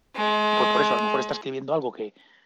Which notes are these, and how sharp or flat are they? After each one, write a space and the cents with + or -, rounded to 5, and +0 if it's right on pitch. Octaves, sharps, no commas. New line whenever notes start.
G#3 +35